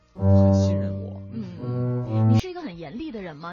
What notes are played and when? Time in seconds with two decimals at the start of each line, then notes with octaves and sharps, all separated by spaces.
0.17 G2
1.59 B2
2.06 A2